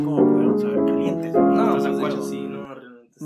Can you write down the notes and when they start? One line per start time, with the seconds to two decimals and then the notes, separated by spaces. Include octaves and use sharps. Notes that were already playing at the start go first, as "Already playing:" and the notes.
Already playing: D3
0.17 G3 A#3 D4 F#4
0.46 G#3
0.75 C#4 E4 G#4
1.06 E3
1.34 G#3 C#4 F4 G#4